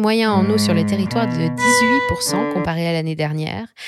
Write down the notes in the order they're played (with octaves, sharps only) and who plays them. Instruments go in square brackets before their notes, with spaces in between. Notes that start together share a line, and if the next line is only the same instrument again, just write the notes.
[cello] G#2
B2
B4
D3